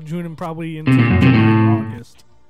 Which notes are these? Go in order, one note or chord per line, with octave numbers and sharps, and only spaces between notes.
C3
A#2
F#2
C3
A2